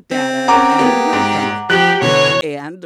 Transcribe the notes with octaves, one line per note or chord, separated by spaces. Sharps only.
C4
C#4 A#4 F#5 A#5 D6
A#3 B3 G4
G#2
F3 G4 F#6 F#7
B2 D3 E3 C#5